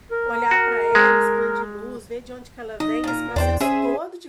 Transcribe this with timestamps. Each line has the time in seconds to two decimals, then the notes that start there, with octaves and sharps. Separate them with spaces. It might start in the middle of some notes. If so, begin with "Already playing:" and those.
0.11 A#4
0.51 F#4
0.95 G#3
2.80 D#4 D#5
3.04 A#2 A#4
3.36 E2 D4 C5 G5
3.60 C#4 G#4 C5 E5